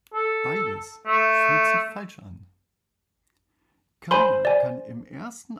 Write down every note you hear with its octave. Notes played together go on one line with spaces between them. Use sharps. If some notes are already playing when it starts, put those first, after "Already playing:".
A4
A3
C5 G#5 B5 C6
D5 G#5